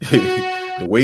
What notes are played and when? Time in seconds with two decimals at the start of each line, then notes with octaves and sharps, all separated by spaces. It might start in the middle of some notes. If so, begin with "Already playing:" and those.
0.12 F#4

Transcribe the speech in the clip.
the way